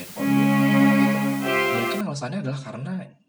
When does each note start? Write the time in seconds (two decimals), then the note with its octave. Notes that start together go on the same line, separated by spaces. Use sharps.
0.17 C#3 G#3 C#4
1.41 F4 G4 C5 E5